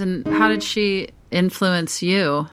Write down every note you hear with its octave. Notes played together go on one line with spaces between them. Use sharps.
G#3 D#4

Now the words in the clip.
And how did she influence you?